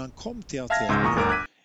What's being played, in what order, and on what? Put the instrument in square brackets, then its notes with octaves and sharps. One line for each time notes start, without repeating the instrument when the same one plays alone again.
[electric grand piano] E5 F5 A5 F6 G#6 A#6
C#2 G#2 C6 E6 G6
E2 A#2 A#5 C#6 D#6
G1 D2 A#4 A#5 D6 D7
D6 F#6 G#6 B6 D#7